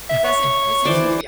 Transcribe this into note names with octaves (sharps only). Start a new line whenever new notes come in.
E5
C#5
E3 C5 D5